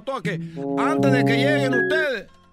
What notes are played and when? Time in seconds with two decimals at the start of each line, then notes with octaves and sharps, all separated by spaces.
0.25 E3
0.57 C#3
0.98 C3 G3
1.73 F#4 G#6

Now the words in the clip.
todas que antes de que lleguen ustedes,